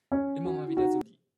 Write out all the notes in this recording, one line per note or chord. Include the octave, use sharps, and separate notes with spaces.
C#4
F#4
E4
D#4 F#4